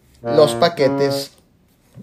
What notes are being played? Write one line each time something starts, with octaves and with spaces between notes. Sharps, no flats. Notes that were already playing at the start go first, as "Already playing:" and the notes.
A#2
C#3